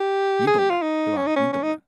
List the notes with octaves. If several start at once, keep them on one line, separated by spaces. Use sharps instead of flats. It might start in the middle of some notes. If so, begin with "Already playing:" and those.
Already playing: G4
G#4
G4
F4
D#4
C#4
D#4
C#4
C#4
D#4